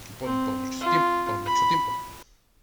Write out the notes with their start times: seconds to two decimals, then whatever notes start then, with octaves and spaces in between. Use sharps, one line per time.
0.25 C4
0.81 F4
1.46 B5